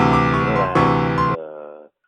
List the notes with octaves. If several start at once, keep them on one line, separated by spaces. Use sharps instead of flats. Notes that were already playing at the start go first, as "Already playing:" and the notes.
Already playing: D2 C3 E3
D6
C#6
C6
D2 C3 E3 C#6
C6